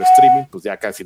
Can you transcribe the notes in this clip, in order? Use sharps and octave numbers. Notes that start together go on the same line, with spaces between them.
F#5